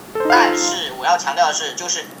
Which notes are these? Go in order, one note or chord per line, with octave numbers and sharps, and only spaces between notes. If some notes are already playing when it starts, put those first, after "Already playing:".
D#4 F4 A4 C5 F5